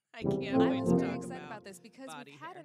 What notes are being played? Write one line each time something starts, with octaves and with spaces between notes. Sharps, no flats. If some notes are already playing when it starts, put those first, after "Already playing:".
F#1 E2 C3 E3 G3
A2 F3 A3 C4
F#1 F2 C3 F3 A#3